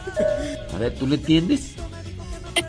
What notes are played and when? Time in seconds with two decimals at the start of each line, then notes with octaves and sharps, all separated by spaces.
0.16 C5 D5 D#5